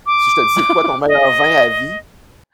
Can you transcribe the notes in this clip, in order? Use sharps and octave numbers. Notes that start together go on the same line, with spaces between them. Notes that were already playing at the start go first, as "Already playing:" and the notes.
D6
D#5